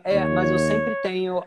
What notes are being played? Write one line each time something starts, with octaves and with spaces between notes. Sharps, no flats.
D#2 C#5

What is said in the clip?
é, mas eu sempre tenho